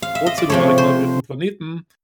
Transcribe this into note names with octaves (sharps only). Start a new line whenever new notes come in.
F5
E5
D#5
D5
C3 F3 A3 C#5
C5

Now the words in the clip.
prozedural generierten Planeten